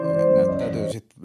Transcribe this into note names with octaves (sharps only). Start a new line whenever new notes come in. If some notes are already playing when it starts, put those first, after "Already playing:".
Already playing: C#3 E3 C5 D5
G#3
F#2
C#3 C#5 D#5
E3